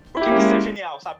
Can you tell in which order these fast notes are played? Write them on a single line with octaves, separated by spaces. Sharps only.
E4 G4 A#3 C#4 G#3